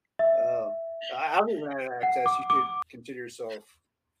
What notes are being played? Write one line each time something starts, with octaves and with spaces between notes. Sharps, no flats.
E5
F#5
D6
D6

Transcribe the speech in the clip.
Uh, I I don't even have access. You should consider yourself